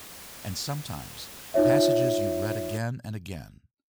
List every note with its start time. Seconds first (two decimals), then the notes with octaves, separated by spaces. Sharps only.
1.54 D#4 F4 C#5 E5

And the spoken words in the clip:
And sometimes passages you've read again and again